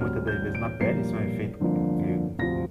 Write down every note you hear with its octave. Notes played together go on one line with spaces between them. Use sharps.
D2 C3 G3 C4 F6
G6
D7
A#1 A#2 G3 A#3 C7
G1 F2 D3 F3 A#3
D2 C3 F3 C4 A#6